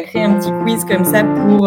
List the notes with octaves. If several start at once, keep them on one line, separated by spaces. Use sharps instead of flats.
F3
C5
F3
F3
F3
F3
D3
D4
C4